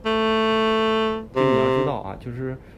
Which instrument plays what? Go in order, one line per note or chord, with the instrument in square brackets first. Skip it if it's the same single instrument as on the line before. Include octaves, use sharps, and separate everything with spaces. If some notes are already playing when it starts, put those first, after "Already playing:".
[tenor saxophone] A3
C3